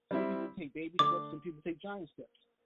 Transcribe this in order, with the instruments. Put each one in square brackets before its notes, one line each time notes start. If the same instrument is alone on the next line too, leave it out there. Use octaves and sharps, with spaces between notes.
[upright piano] G3 C4 E4
[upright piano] D3 A3 D4 [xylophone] D6